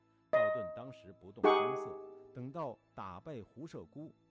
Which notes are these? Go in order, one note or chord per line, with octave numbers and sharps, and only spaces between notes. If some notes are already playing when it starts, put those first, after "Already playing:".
D#5
D#4 G4 G#4 F#5 C#6